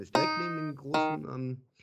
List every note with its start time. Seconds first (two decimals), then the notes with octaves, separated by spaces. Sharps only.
0.15 D#4
0.94 D#3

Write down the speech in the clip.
Ist direkt neben dem großen ähm,